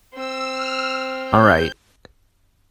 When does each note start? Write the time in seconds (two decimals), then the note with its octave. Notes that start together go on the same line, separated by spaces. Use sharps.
0.14 C4 E6
0.52 F6
1.26 G6